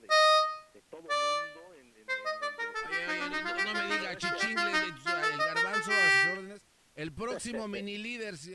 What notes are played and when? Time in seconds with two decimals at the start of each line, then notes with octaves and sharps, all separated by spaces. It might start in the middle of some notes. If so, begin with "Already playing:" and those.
0.10 D#5
1.10 D5
2.09 C5
2.25 D#5
2.42 D5
2.59 A#4
2.75 A4
2.91 G4
3.08 D#4
3.20 D4
3.33 D#4
3.45 F4
3.58 G4
3.74 F4
3.90 D#4
4.23 F4
4.40 G4
4.57 F4
4.73 D#4
5.06 F4
5.23 A4
5.40 D#5
5.56 A#4
5.73 A4
5.89 G4